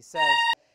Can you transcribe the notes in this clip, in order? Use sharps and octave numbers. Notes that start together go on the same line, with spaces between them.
A#5